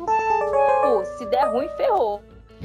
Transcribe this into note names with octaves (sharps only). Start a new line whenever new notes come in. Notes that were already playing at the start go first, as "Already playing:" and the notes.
A4 A5
A4
G#4
D5
C#5 G#5
C5
D5
D#5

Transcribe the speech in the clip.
tipo, se der ruim, ferrou.